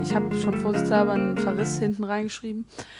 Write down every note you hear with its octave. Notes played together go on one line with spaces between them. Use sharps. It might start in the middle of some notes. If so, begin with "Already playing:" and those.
Already playing: G2 D3 F3
G#3 A#3
G#3
G#3
G3 A3
C#2 C#3 F3 G#3
G#3 A#3
A#3 C4
G#3 A#3
G#3
D2 D3 F3 G3 A3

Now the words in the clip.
Ich habe schon vorsichtshalber einen Verriss hinten reingeschrieben.